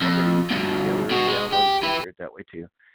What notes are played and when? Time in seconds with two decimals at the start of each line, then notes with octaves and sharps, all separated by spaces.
0.01 F2
0.50 G2 B2
1.10 B2 F#4
1.27 G#3
1.52 G4
1.83 E3 B4